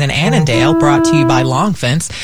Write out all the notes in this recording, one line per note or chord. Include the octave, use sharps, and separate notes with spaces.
D#3
E4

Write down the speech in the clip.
in Annandale, brought to you by Long Fence.